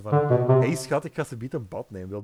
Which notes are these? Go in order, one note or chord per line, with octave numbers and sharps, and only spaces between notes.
D3
B2
C3